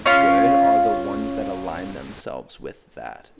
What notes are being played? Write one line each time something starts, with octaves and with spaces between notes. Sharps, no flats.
C#4 F4